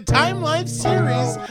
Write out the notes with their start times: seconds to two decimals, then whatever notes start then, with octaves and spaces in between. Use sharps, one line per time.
0.08 A#2 D3 A#3
0.85 B2 G#3 G#4 E5 F#5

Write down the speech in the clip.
Time Life oh, series